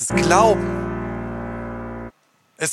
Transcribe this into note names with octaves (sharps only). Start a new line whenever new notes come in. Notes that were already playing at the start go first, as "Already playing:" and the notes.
A#1 A#2 G3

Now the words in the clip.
ist Glauben. Es